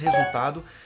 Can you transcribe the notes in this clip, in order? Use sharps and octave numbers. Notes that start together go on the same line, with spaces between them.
G5
C#5
F#5